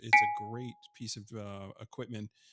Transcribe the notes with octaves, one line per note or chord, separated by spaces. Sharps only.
G#5 B6 C#7 D7